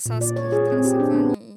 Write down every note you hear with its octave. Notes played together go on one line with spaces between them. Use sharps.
A#2
D5
C#5
G#4
C4
G4
D4
B3